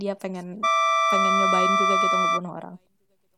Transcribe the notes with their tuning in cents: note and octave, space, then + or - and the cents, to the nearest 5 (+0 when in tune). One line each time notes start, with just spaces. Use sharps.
E5 -5 D6 +0